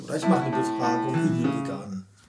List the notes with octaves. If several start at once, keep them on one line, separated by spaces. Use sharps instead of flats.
A2 E4
F#4
E4
A2
A2
E3
C#3